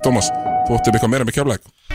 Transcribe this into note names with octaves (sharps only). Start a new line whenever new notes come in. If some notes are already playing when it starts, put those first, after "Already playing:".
Already playing: D#5 F#5
F#5
F#5
F#5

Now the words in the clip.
Tómas, þú óttið eitthvað meira með Keflæk